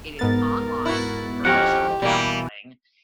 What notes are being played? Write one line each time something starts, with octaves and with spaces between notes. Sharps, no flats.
G#2 B3 A#4 A6
E4 F#4
F2 C#4 G4 A#4 F#5
B2 E3 G3 A#3